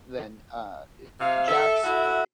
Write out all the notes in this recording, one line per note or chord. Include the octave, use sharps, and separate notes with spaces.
C3 F5
A4 E5
E4 F#4 A4 E5